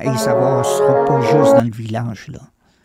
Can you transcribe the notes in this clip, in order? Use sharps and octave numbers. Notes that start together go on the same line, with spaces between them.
A3
C#3
F#3
C#3
G#3
C#3
A#3
A#3
A2
C#4